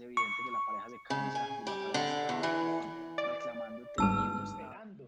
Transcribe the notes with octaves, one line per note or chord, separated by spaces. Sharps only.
C#6
C#3
G#5
G3
D3
E2
E3
D5
G1 G#2 B4 A5 E6